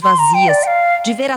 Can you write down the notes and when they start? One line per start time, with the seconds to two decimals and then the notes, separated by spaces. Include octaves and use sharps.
0.03 C6
0.19 A#5
0.34 G5
0.48 D5
0.64 G5
0.67 F5